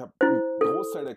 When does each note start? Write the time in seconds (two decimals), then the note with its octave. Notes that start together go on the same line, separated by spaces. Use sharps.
0.21 E4 C5
0.61 A4